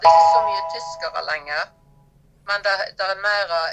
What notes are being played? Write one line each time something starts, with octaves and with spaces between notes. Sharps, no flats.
E5 G#5 B5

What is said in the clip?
Det er ikke så mye tyskere lenger. Men det, det er mer